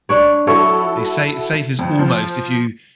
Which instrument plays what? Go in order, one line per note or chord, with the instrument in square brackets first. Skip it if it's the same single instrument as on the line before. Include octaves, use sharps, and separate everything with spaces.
[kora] D4 C#5
[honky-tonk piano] E4 F#4 A4 [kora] C#5
[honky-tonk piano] F2
F3